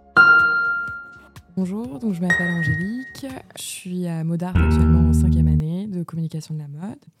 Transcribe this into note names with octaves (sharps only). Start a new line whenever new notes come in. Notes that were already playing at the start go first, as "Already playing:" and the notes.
F6
A#6
D#2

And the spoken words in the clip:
Bonjour, donc je m'appelle Angélique. Je suis à Modart actuellement en cinquième année de communication de la mode.